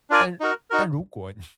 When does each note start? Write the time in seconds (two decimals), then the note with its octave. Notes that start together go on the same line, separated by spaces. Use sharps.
0.10 D4 F4 A#4 D5 G#5
0.40 D#4 F#4 A#4
0.70 D#4 F#4 A#4